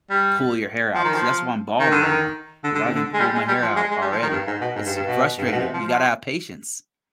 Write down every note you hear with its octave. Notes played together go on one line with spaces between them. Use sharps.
G3
F3
D#3
F3
D#3
D3
D#3
D3
D3
C3
D3
G#3
G3
G#3
G3
F3
G#3
G#3
G3
F3
D#3
G2
G#2
B2
G#2
G2
G2
B2
G2
G#2
B2
C3
F3
F3